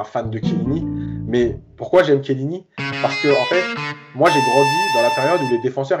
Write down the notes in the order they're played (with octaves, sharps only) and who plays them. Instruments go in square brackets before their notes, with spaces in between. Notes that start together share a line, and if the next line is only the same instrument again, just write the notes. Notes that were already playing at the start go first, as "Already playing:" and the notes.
[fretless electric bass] A2
E3 F#3 A#3
F#1 D3 C4
A1 D4
D#1
[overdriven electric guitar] C#3
C#3
G#4
B4
A#3
D3
[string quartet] A5